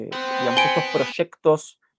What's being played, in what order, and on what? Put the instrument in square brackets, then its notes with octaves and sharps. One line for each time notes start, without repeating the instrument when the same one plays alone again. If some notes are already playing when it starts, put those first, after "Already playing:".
[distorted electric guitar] B3 F#5 [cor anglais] C4
[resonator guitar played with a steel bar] G#5 [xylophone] D7 G7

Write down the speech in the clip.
digamos, estos proyectos